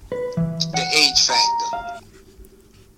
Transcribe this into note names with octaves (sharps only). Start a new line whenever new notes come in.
B4
E3
F#5
A#5
F5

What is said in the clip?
the age factor.